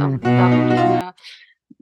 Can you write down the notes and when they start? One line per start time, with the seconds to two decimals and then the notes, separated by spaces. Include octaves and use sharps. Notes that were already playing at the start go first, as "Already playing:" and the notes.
0.25 B2 F#4
0.51 D#4
0.70 F#4
0.77 F4